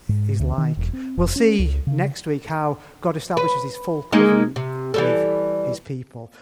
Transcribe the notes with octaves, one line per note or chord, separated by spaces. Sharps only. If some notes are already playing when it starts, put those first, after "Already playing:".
G#2
D2
D#3
E1
C4
F1
C#4
C#2
C#3
B4
G#3 A#3 D#4
C3
E3 G3 A4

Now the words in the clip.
is like. We'll see next week how God establishes his full covenant with his people.